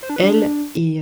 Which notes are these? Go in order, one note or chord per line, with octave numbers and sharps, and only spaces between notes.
C5
D4
B4
D4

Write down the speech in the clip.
elle et